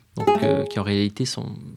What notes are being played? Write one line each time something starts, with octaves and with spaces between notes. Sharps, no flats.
A4
G#4
A3
C#4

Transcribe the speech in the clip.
donc, euh, qui en réalité sont,